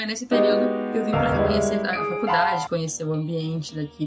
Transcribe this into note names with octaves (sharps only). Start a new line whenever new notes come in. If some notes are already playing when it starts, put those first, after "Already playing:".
G#3 B3 D#4 F#4 G4
E1 C#2 B2 A#4 F5 E6
G3 G#3 E4
G#4 D#6 D7
F5 F#5 A5 B5 C6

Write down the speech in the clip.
E nesse período eu vim pra cá conhecer a faculdade, conhecer o ambiente daqui e